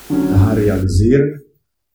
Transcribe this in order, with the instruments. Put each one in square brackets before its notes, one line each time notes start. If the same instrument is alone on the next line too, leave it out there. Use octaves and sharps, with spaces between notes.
[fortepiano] D3 F#3 C#4